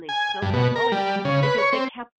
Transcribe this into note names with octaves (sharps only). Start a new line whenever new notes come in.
G#5
G2
B2
A#4
G3
C#3
B4
C#5
C4